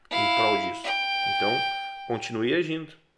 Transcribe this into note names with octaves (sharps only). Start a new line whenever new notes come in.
E4 F5
G5